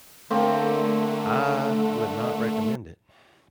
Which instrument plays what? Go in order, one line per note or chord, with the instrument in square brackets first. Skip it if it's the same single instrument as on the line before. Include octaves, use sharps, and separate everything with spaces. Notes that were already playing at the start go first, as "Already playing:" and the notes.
[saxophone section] D3 [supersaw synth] A3 [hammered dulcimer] A#3 C4 C#5